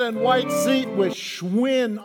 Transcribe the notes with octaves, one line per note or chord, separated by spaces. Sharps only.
D3 F#3 C4 C5
D5
C3 E3 A3 C4 C5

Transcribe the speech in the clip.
and white seat with Schwinn